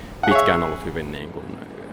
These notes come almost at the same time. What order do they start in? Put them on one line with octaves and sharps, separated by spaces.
F#5 G#4 C#5 E5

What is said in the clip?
pitkään ollut hyvin niin kuin